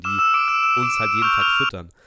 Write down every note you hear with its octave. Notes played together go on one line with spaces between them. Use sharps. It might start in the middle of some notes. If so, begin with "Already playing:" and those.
D6 E6 F6 E7
E6 E7
D6 D7
E6 E7
E6 E7
E7
D6 D7
C#6 F6 G6 F7
F6 F7